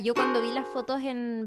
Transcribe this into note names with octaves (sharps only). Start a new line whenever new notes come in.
D4 F#4 G#4 A#4 C5 G#5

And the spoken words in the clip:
yo cuando vi las fotos en